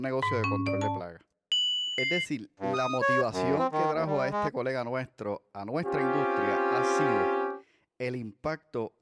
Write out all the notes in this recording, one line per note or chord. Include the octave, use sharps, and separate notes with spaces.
G#2
C#4
D5
A5
F#7
C7
G2
D#6
C#5
F#2
C4
D#3
D#2
G3
G#3
C4 C#4 F4 G4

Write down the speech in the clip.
negocio de control de plagas. Es decir, la motivación que trajo a este colega nuestro, a nuestra industria, ha sido el impacto